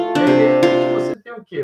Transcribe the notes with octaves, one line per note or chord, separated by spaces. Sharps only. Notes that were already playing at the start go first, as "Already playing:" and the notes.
Already playing: A3 F4
D4
C3
F4